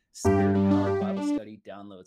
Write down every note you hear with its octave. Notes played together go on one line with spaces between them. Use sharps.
G2 G4
G3
G3
D4
G4
G3
D4